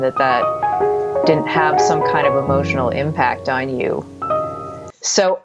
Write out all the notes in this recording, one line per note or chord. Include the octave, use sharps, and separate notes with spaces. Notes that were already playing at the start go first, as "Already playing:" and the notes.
Already playing: E6
D#6
C#6
D#5 D#6
G#5
F#5
G#4 G#5
C#5
D#4 D#5
F#4 F#5
F#5
G#4 G#5
B4 B5
C#5 C#6
F#2 E3
E6
D#5 D#6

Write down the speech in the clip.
that that didn't have some kind of emotional impact on you so